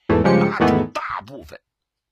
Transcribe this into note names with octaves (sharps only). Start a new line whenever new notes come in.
G#1 E2 E3 A3
G2 C#3 F3 G#3 G4 C#7
E2 G#2 D#3 E3 A3 B3